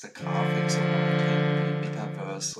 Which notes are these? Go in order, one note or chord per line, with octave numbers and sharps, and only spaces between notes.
D3 F3